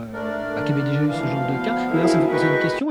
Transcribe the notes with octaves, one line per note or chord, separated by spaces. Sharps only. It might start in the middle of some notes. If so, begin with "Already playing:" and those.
A3 D4 A#4 D5
D3
D2 E3 F3 F5
B3
E4 F#4 G#4 A#4
B4 D#5 G5 C#6